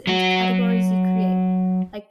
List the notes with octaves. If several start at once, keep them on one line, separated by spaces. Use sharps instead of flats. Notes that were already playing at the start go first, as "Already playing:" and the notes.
F#3 F#4